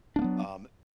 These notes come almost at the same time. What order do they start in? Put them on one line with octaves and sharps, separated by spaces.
D4 A#3 B3 F#3